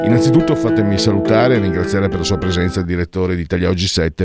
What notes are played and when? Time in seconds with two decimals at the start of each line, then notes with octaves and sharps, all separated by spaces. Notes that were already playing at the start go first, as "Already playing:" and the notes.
Already playing: E3
0.10 A3
0.40 E4
0.68 E3
0.97 A3
1.25 G3
1.55 G3
1.84 G3
2.12 C4
2.42 C4